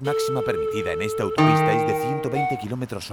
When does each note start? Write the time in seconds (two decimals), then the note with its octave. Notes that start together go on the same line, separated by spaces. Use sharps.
0.05 A4
1.38 D#3 G5
2.35 F#5